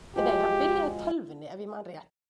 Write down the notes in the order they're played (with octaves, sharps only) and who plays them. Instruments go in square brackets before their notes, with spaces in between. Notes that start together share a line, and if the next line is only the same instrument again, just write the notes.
[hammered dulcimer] F3 G#3 F#4 [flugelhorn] G4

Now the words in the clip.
nei, hann byrjar í tölfunni ef ég mann rétt.